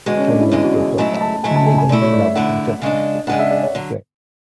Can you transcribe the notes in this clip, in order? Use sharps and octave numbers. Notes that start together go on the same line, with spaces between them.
E2 D3 G#3 F#4
C#4
D4
E4
E2 D3 G#3 E4
F#4
G#4
G#2 F#3 A3 E4 G#5
A5
G#2 F#3 A3 E4 G#5
A5
G#5
G#5
D3 A3 E4 D5
C#5
D5
E5
D3 A3 E4 F#5
C#3 G#3 D4
C#3 G#3 D4 F#5
E5
D5
C#5
D3 F#3